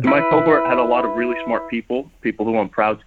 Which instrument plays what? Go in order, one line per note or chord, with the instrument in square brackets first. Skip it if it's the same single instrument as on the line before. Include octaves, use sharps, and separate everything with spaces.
[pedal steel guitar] E4 B4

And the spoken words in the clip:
And my cohort had a lot of really smart people, people who I'm proud to